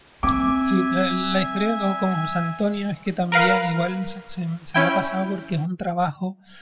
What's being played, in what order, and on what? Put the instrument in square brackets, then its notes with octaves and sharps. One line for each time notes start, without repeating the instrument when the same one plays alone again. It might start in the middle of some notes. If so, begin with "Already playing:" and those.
[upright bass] C4 [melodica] E5 G#5 [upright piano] D6
[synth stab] A#4 B4 F5
C#4 E4 G5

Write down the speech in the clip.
Sí, la, la historia con, con José Antonio es que también igual se, se- se me ha pasado porque es un trabajo